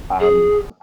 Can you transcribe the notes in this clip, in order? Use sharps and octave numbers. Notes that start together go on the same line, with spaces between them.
G#4